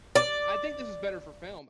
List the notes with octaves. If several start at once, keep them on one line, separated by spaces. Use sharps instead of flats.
D5